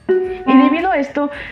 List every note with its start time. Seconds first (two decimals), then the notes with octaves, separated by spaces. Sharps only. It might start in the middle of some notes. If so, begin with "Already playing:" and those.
0.09 F#4
0.48 C4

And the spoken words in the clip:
Y debido a esto,